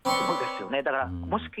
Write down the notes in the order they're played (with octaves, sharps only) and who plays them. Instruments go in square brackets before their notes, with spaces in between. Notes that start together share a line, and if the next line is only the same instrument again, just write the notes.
[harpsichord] C4 C6 C#6 [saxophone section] B4 C#5 D5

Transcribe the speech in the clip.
そうですよね、だから、もし